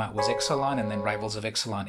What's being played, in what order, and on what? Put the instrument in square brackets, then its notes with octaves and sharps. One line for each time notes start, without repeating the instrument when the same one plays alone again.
[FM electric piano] G#4 C5 C#5 G#5 B5 C#6